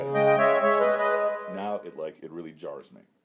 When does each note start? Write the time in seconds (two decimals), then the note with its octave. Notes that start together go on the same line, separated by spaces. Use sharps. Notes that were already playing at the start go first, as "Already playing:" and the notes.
Already playing: C#3
0.14 G#3 D#5 G5
0.27 G5
0.38 G#3 C#5 E5
0.62 G#3 C#5 E5
0.80 B4 D#5
0.87 G#3
0.99 B4 D#5